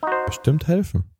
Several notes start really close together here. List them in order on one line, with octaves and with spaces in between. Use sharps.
D#4 F#4 C5